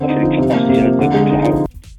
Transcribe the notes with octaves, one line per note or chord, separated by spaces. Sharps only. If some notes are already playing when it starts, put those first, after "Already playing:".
Already playing: D3 C4
D#4
F3
C3
A#3
C3
F3
D3
G#3
D#4
F3